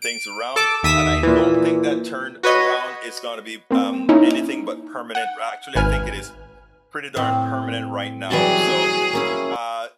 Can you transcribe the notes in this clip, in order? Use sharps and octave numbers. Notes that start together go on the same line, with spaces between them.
D7
A4 A5 D6
D#2 E5 D#6 B6
A#2 E3
F#4 B4 C#5 D#5
A#3 C4
A#3 C#4 D#4 E4
F#5
G#1 B4 G#5 F6
A2 C4
E3 F#3 G3 G#4 A5
A#3 C#4 E4